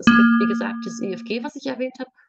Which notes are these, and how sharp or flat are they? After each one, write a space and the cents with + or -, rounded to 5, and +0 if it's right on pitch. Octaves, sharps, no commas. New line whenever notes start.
A#3 -15